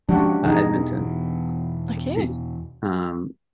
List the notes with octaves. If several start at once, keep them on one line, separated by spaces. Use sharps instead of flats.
F3 G#3 C#4 D4 F#4 G4
E2 B2 E3 D#4 G#4